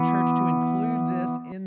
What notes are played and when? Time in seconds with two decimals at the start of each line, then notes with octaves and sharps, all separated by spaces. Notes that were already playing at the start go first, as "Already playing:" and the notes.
Already playing: E3 B3